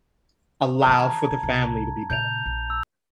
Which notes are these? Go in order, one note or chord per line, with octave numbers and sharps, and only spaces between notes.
D#3 E3 A5 A#5 G#6
D#3 G#6
C2
A#2 C#3 G6 F7
A#1
E6